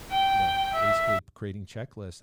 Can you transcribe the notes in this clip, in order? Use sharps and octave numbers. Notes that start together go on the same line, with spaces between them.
G5
E5